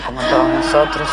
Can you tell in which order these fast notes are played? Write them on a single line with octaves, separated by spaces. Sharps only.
D#5 D#4 E4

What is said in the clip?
como todos nosotros